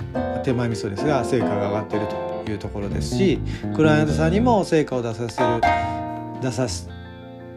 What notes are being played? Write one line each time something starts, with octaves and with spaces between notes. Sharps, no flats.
A3 B3 C5 D5 F5 F#5
G4 A#4
G3 A3 A#3 C4 C#4 F4
F3 B3 E4 G#4 B4 D#5
G#2 D#3 E4 F#4 C5 A5
D2
B2
G#1
G#2
A2
D#2
A1
F3 A#3 D#4
D#3 D#4 F5 G5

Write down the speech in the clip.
あ手前味噌ですが成果が上がっているというところですしクライアントさんにも成果を出させる出さす